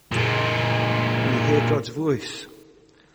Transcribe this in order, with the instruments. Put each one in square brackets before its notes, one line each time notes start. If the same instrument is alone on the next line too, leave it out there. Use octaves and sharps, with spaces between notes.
[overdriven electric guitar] A#2 G#3